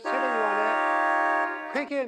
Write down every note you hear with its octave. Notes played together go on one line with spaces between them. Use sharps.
D#4 F4 G4 C#5